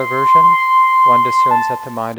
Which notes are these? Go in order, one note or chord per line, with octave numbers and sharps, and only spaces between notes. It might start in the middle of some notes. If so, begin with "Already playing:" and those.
Already playing: C6
C6
A5